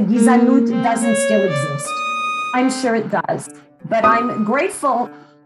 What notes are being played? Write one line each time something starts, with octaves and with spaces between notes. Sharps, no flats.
A#3
C4
C#5
D5
D#6
C4
D#6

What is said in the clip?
Gizanut doesn't still exist. I'm sure it does. But I'm grateful